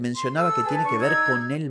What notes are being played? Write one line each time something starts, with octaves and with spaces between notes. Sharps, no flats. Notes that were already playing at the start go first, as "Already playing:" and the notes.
C6
A4 E6
G#4 B4 G#5 A5
D4 C#6
D#4 D5 E6 G#6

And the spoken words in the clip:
mencionaba que tiene que ver con el